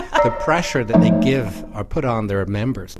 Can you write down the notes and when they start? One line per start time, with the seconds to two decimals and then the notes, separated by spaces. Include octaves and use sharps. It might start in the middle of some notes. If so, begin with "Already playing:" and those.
0.18 D5 A#5 E6 A#6 C7
0.93 F3 A3 D#4 C#5 E5